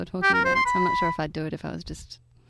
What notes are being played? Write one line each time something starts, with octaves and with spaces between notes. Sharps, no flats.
G4
A#4
C5
C6
B5